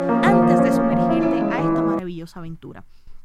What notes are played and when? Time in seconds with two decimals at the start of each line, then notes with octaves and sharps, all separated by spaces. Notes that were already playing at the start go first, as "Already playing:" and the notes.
Already playing: F3 C#4
0.09 A#3
0.26 F3
0.42 F3
0.59 C#4
0.75 A#3
0.92 F3
1.08 E4
1.25 C#4
1.41 G#3
1.58 E3
1.74 E4